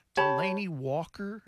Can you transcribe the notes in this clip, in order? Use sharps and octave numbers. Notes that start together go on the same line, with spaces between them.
G4 C#5 A5 B5